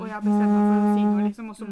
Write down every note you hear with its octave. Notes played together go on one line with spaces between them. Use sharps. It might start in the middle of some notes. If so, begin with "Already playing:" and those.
G#3